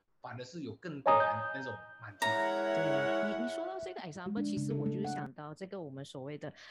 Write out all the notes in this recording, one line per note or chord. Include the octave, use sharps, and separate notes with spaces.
C#5 D#5 G#5 A#5 D#6
G6
G#3 E4 A#4 C#5 E5 F#5 A#5
G#3
D4
C#3
A4
A3
F#5